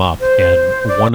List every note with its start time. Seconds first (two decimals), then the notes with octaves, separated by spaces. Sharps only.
0.20 C5
0.88 D5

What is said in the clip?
up. And one